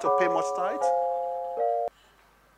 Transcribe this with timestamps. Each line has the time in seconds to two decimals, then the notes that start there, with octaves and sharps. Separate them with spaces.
0.05 G#4 C#5 F#5 B5 D6
0.81 C5 F5 G#5
1.57 A#4 D5 F5